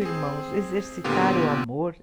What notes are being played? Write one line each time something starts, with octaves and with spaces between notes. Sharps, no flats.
C4 G#4
A#2 D3 B3 F4 G4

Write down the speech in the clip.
irmãos, exercitar o amor,